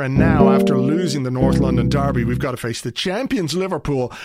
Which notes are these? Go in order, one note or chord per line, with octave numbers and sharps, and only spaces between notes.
C2 F2 G#2
G3 A#3
C2 E3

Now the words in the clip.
And now, after losing the North London derby, we've got to face the champions Liverpool.